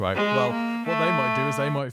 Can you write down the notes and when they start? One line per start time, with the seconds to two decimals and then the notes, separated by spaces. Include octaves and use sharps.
0.15 G#3
0.51 A#3
0.87 A3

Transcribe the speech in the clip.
right? Well, what they might do is they might